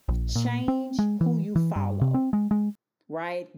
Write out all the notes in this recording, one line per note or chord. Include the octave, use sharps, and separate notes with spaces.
A#1
A#2
C4
G#3
E3
E3
G2
C3
C4
G#3
G#3